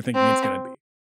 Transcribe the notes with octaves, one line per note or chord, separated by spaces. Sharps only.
C4